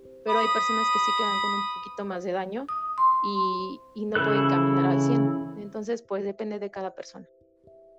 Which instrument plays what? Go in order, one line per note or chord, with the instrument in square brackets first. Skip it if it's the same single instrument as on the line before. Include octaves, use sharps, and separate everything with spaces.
[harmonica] B5 D#6
[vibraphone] D#6
C6
[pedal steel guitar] C#3 E3 E4 A4 F#6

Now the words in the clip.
Pero hay personas que sí quedan con un poquito más de daño y, no pueden caminar al 100. Entonces, pues depende de cada persona.